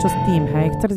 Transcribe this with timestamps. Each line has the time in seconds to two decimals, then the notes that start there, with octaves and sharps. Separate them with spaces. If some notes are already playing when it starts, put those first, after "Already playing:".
Already playing: F1 A5
0.14 F1
0.34 D3